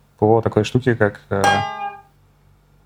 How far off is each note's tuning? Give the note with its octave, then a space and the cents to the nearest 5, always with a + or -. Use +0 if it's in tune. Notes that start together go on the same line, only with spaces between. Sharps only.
G#3 +45 G4 +45